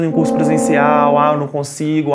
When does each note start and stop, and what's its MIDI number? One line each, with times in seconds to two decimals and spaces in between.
0.11 1.50 58
0.11 1.50 60
0.11 1.50 61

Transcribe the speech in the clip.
nenhum curso presencial, ah, eu não consigo,